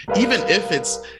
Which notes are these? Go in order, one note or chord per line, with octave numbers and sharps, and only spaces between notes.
C2 B4 F5